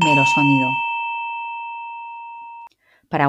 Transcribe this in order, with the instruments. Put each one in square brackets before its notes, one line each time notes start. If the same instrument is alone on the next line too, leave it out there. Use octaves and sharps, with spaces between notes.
[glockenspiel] A#5 E7 G7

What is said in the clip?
mero sonido. Para